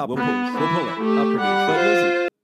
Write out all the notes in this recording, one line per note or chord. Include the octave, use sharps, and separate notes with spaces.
B3
E3 E4
A3 G4
G3 F#5
F4 C5